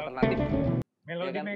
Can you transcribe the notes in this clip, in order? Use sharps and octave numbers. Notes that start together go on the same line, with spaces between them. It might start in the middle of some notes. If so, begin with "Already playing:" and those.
D2 C3 A3
C#2 D4
D#1 D2 C#4
D2 B2 E3